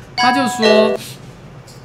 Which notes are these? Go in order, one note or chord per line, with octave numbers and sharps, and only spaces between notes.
F#5 B5 G#6
G4 B4 D#5 E5